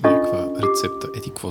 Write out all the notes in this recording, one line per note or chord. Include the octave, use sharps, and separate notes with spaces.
C#4 D4 F4 A4 D#5 C#6
G4 D6